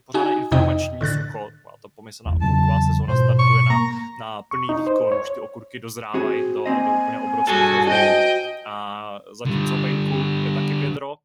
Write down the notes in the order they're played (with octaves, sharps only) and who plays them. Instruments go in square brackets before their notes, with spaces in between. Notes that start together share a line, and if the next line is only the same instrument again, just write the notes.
[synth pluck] D#4 F#4 G#5
F2 C3 D#4 D#5 G5
A2 D3 F#6 A6
[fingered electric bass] G1 E2
[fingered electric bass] E2 C#3 F#3 [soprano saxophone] A5
[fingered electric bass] G#2 B2 [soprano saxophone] C5
[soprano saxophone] C#6
[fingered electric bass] A#3 [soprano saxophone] A#5
[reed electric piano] C#6
D#4
C5
C#5
[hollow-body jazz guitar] C4 F#4 G#4
[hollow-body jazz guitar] A#3 C4 D#5 [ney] G#5
[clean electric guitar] G2 G#4 A4 [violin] F#4
[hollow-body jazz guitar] F#4 C5 [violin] D#5 G5
[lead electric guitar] D3 G3